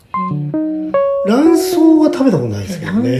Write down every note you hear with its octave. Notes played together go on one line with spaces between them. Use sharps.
C6
D3
D#4
C#5
F#4
F4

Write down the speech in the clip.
え卵巣は食べたことないですけど卵ね。